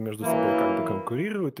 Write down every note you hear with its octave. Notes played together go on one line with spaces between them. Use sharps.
F#2 E3 A#3 E4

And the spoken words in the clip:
между собой как бы конкурируют,